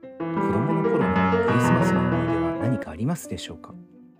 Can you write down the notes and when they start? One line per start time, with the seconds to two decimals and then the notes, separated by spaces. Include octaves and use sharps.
0.20 E3
0.36 G3
0.52 E3
0.69 G3
0.84 A#3
1.01 F#2
1.16 F#2
1.32 A#3
1.48 B2
1.64 E2
1.81 F#3
1.96 B2
2.12 E3
2.28 E3
2.44 E4
2.60 C#4